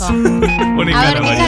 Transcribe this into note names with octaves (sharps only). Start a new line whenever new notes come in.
A#3
F3
F3
G#5
A#3 A#5
D3
D3
D3
B3 G#5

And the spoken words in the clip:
2000oso. Pone A cara, ver, ¿qué María.